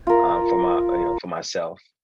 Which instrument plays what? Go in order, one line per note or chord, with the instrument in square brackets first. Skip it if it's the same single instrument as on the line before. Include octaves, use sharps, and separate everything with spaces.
[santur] F4 A#4